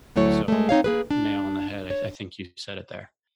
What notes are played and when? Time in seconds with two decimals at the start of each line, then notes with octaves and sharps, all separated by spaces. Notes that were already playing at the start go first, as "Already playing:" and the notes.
0.16 D2 F#3 A3 E4 C#5
0.48 G#3 A3
0.69 C4 D#4 C#5 F5
0.84 A#3 G#4 B4
1.10 D4
1.90 C#5